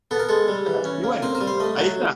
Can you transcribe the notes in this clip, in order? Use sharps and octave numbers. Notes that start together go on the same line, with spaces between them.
B3 A4
A#4
G#3 A4
G3
E3
C#4
A#3
C4 A#4
A#4
G3
C5
A3 D#5
F#3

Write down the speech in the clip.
Y bueno, ahí está.